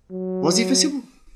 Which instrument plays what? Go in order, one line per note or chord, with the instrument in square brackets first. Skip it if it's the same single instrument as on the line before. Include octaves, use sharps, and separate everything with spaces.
[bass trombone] F#3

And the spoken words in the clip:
Vazifesi bu.